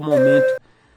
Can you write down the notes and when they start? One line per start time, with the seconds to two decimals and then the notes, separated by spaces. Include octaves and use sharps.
0.11 D5
0.17 C5